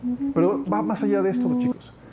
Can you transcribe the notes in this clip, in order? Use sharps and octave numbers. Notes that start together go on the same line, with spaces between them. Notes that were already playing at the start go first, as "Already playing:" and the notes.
B3
C#4
C#4
C#4
D#4
C#4
B3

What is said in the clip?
Pero va más allá de esto, chicos.